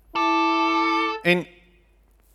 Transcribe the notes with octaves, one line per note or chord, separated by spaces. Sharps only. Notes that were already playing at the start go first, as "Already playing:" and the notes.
E4 A4 D6